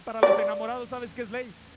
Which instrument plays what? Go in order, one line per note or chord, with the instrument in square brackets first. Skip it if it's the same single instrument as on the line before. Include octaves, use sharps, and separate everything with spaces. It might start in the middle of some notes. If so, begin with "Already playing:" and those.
[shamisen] D5